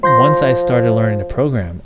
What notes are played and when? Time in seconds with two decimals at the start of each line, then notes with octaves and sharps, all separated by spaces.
0.03 F3 C6 G6 A#6